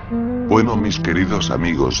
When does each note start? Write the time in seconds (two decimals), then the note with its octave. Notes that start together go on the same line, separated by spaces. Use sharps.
0.10 A#3
0.28 B3
0.46 A#3
0.53 B3
0.59 A#3
0.71 A3
0.90 D#3
0.98 E3
1.07 F3
1.14 F#3
1.31 E3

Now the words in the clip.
Bueno mis queridos amigos